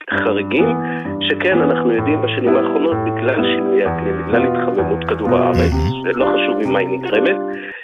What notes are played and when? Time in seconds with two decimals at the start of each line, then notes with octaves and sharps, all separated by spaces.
0.11 G2
0.58 E3 B3
1.05 G2
1.52 E3 B3
1.98 A2
2.45 G3 B3 E4
2.92 A2
3.38 G3 B3 E4
3.85 E2
4.32 B2 B3 F4
4.78 E2
5.25 B2 B3 F4
5.72 C3
6.18 G3 D4 F4
6.65 C3
7.12 G3 D4 F4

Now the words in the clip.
חריגים, שכן אנחנו יודעים בשנים האחרונות, בגלל שינויי אקלים, בגלל התחממות כדור הארץ. לא חשוב ממה היא נגרמת,